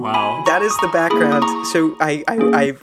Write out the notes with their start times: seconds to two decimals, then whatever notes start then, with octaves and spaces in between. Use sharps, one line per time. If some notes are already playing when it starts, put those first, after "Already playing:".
Already playing: B3 F#4
0.14 G#5 B5
0.46 A#5 C#6
0.71 D#6
0.79 A#5 C#6
1.10 A#3 E4 G#4 B5 D#6
1.32 D#6
1.42 A#5 C#6
2.38 A#3 C#4 G#4